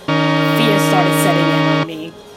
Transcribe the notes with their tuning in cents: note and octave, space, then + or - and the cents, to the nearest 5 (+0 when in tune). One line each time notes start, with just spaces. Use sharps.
D#3 +0 C#4 +30 A#4 +0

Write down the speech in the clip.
fear started setting in on me.